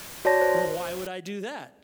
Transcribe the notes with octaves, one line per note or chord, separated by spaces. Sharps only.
F#4 C#5 D5 A5 A#6
C5